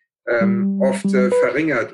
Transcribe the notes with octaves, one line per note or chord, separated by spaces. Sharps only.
G3
G3
B4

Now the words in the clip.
ähm, oft äh, verringert.